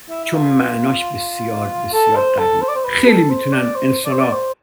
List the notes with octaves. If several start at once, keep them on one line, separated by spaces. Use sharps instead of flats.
E4
E4
F4
A4
C5
A4
C5
D5
C5
B4
A4
C5
D5
C5
D5
C5
D5
C5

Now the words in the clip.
چون معناش بسیار بسیار قوی خیلی می‌تونن انسان ها